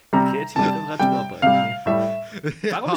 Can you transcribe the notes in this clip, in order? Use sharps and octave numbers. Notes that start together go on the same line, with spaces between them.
C3 G3 A#5
C3 G3 A5
C3 G3 G5
C3 G3 F5
A2 G3 E5